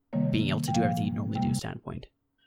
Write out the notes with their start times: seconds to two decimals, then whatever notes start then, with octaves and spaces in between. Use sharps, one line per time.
0.13 C3 D#3 G3 A#3 C#5
0.68 G5
0.74 A#2 F3 A#3 F5
1.35 C3 G3 A#3 G5